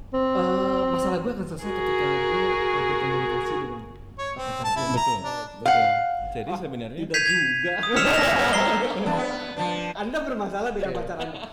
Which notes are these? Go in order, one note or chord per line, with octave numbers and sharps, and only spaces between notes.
C4
F#4 G#4 A#4
C#5
C4
A5
E4
A#5
D4
F5 F#5
G6 G#6 B6 C7 D#7 F7
G#6 F7
D#6
E6 F6 B6 C#7 E7 F7
A#6 F7
A#5 C7 G7
E2 D4
B3
F3 D4